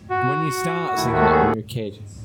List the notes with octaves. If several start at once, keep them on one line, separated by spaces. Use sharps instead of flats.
F#4
D#2 D#3 A3 E4
F#4
A4
G#4